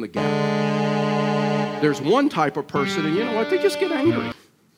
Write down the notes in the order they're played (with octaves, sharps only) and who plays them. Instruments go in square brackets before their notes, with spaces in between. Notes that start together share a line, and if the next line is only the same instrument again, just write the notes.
[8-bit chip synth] D3 G#3
[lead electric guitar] G3
D4
A#2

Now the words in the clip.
the gap. There's one type of person, and you know what? They just get angry.